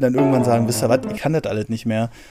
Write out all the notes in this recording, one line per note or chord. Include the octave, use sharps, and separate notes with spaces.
C#4 F#4 G#4 A4 E5
G#2 B2
A2
C4
G#3 A3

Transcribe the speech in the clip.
dann irgendwann sagen, wisst ihr was, ich kann das alles nicht mehr.